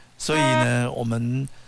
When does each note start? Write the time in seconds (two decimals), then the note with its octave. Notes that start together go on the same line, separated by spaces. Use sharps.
0.31 D#4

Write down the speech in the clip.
所以呢，我们。